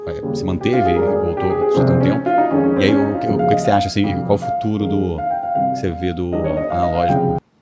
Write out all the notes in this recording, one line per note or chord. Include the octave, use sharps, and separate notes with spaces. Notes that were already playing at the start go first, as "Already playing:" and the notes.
Already playing: G#4
D#2 C#3 G3
G4
F4
G#4
G#1 G#2 G3 A#4
G#4
G4
G#4
G#4
C2 C3 F3 G#3 C4
C4
C#4
F4
D#4
F2 D#3 G#3 C#4
C#4
C4
C#4
D#4
F4
D#2 C#3 F3 G#3
F5
D#5
F5
F2 C3 G3
F5
F2 D#3 G#3
F5
G5
F5
C2 C3 G3 F5
G1 G2 D#3 G3 D#5
C#5
D#5
F5
D#5
F5
C#2 C3 F3 G#3 G5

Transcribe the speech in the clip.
é, se manteve e voltou já tem um tempo. E aí, o, que- o que, que você acha, assim, qual o futuro do. que você vê do analógico?